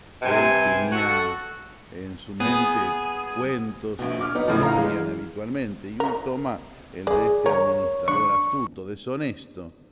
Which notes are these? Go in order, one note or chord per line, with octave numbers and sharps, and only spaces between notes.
G2 C3 C5 G#5
F#4 A4
B3 G#4
A#1 B2
D6 F6
B3 D#4
A#1 A2 C#3 F3
F5 F#5 A#5 F6
E3 G#3
A#4
G#4 D5
A#4 C#5
D4 C#6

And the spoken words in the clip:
él tenía en su mente cuentos que se hacían habitualmente. Y hoy toma el de este administrador astuto, deshonesto,